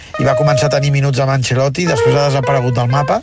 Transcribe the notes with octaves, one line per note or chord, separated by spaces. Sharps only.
D#5
A4
A#4
B4
C5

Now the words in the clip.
i va començar a tenir minuts amb Ancelotti, després ha desaparegut del mapa.